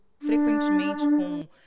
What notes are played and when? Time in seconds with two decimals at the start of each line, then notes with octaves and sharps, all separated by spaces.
0.22 D4